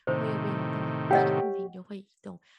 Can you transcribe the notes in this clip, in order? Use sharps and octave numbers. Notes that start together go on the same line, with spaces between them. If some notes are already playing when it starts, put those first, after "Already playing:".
A2 C3 D#3 C5
G4 C#5 D#5 F#5 G5